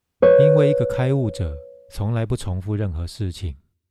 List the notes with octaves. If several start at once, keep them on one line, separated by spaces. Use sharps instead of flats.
B4 C#5